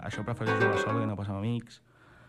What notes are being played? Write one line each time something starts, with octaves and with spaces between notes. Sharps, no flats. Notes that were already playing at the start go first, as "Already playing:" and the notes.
D#4
A3 C4 F#4 B4 G#5 A#5
F#3 G3 D#4 G4 B4 C5
F#3 B4 C5
C#4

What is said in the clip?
Això prefereixo jugar sol que no pas amb amics.